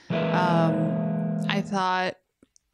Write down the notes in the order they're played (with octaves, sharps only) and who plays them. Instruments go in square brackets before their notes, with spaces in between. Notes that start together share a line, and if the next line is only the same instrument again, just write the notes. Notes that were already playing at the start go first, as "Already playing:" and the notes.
[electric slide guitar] E3 G#3 A#3 B4 E5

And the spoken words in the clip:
Um, I thought